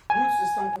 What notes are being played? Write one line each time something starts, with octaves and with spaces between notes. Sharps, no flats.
G#5